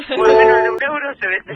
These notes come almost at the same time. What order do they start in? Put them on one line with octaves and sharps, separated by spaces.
F#4 A4 A5 E5